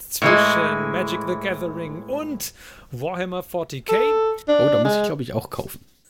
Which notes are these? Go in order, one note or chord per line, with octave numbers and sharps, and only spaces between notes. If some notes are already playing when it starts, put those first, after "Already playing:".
A2 E3 G#3
A4
D4
G#3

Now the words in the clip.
zwischen Magic the Gathering und Warhammer 40k. Oh, da muss ich glaube ich auch kaufen.